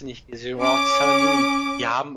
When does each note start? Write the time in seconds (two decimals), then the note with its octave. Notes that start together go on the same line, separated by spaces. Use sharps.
0.59 C#4 D6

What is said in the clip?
du nicht gesehen. Oder auch die Southern Union, die haben